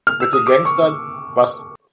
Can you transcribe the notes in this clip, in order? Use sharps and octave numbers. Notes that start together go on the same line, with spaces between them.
F6
E6
D#6
D6
C#6